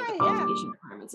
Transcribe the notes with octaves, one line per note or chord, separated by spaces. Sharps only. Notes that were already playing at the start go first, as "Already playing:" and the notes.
A#2 G3 D4 D6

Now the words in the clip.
of the qualification requirements.